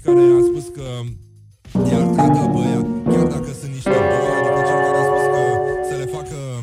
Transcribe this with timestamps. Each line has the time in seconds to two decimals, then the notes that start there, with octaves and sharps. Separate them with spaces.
0.08 F4
1.75 F1 B1 E2
1.92 F3 A#3
2.18 B2 D3 A#4 G#5
2.41 D2 A#2 F#3
2.65 A#3
3.06 D#2 D#3 F3 A#3 B3
3.86 C#3 G3 F#4 C5 D5